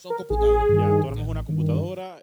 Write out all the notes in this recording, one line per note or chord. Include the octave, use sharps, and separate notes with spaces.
A#4
A1 G#4
G2 D#3
A1
G2 D#3